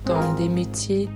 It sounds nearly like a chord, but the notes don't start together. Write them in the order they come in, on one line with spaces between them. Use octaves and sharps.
C4 G#4 A#4 F4